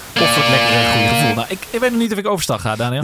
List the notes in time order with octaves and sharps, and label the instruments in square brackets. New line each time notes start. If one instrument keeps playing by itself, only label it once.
[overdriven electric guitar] A#3 D5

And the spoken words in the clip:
Of dat lekkere goede gevoel. Nou, ik, ik weet nog niet of ik overstag ga, Daniel.